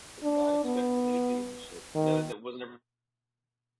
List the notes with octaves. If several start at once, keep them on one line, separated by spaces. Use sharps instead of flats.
D4
B3
D#3